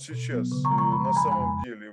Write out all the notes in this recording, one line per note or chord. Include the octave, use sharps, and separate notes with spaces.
B2
F#3 B3
C#3
A#5 C#6
F3 G#3
A#5 C#6
F#2 B5
A#5
F3 G#3 G#5 B5
F2 G#5 B5